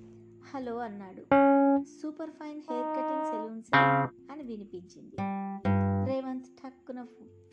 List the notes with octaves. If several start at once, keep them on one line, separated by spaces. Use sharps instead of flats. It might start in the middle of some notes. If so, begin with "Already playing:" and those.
C#4
D#4
C#3 C4 F5
G3
G2